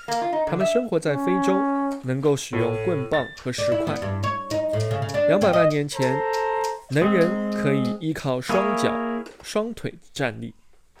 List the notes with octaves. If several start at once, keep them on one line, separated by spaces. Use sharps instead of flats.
A#3
F4
D#4
D3
E5
C#4
A2
A6
D4
E4
B3
G2
C#5
D#4
A2
C#3
C#3
D4
C4
D#5
A4 C5 A#5
G#3 C4
A#3 E4 G#4 A#4 C#5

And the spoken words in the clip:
他们生活在非洲，能够使用棍棒和石块。两百万年前，能人可以依靠双脚、双腿站立，